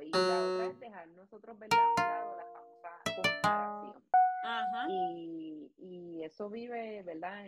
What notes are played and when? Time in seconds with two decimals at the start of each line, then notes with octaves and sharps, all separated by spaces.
0.14 F#3
1.71 A#4
1.97 F4
3.06 E5
3.24 D5
3.44 G#3
4.14 F#5